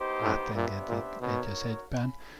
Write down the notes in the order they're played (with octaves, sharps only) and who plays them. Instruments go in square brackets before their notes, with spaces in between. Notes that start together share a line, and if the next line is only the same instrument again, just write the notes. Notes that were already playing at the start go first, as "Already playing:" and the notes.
Already playing: [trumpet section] B3 D#4 G4 C5 D#5
[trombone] A2
[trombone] A#2 [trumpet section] B3 D4 G4 C5 E5
[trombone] A#2
[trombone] B2 [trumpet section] B3 D#4 F#4 A#4 C#5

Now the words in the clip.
átengedi egy az egyben,